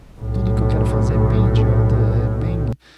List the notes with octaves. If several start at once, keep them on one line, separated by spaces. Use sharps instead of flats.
B1 A2